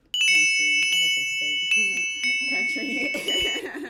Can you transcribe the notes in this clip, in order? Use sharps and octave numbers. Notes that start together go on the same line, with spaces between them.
F#7
E7
C#7
E7
E7
F#7
E7
E7
C#7
F#7
E7